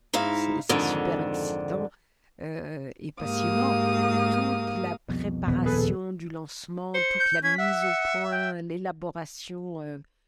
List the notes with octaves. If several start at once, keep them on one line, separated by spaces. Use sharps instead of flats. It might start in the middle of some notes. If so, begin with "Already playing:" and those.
G#2 D#4 E4 F5
F2 G#2 D3 D#3
G#2 A#3 G4 F5 D#6
C2 F2 B2
D#1 B3
G#4 A4 B4
C5 C#7
G6
C#4 G#6 B6
E5 F#5
C#7
G5